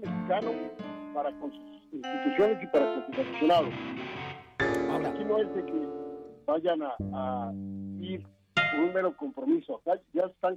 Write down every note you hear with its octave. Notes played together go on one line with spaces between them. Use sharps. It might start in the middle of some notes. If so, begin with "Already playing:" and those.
D3 F3 A3
B3 D#4 E4 A4 C5
G#3 D4
C4 F#5
A3 F4
C4 F4 A4 B4 C#5 D5
F5 A#5
C3 G#3 F4
F#3 A#3 C4 D4 E4
F#4 G4 A4 C#5 D#5 G5
F#2 C#3 F#3 A4 F#5 A#5
D#2 A#2 D3 C#4 F4 G#4 A6
G2
D#5 F5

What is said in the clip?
mexicano, para con sus instituciones y para con sus aficionados. Ahora, aquí no es de que vayan a, ir por un mero compromiso. ya están